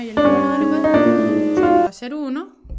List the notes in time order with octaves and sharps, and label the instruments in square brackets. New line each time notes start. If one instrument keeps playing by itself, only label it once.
[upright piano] D4
[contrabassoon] G2 [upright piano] C#4
[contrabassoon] G#2
[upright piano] D#4
[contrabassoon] A#2 [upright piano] D4
[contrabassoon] A#2
A2
G#2
[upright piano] F#4
F4